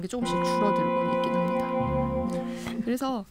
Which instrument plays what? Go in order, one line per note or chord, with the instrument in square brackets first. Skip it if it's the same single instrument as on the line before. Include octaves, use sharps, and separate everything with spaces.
[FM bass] F3 [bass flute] A#3 [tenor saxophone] C4 [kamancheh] B4